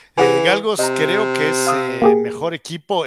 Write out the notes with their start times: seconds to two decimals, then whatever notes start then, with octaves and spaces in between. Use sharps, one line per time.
0.18 E3 G#4 F#5 G#5
0.79 C3 D#5 A#5
1.67 F5 D#6 E6
2.02 A#3 G4 G#4